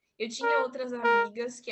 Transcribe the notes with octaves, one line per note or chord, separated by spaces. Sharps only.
A#4
A#4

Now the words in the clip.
Eu tinha outras amigas que